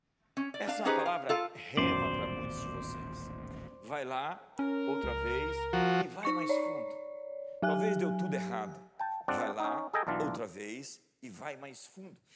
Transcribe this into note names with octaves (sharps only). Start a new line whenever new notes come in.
C#4
D5
D4 F5
C#4 D#4 G4 G#4 B4 C5
F5
F4 A4 F5
D#1 A1 F#2 B2 C5 D5
C#4 A#4
C#2
F3 F#4
D#4 C#6 C#7
C#5 D5
F#3 G4 G#5 F#6
G5 A5
G#3 C4 D4 F4 D5 F#5
C#4 D#4
G#4 A4 D#5 G5 G#5 A#5
B1 E3 D4 F4